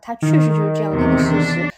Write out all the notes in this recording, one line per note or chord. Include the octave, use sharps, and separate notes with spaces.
D#3
E2 C3
D4